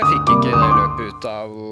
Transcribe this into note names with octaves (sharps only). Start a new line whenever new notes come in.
D2 D#6
C3 G3 A#3 D6
D2 D#6
C6
D6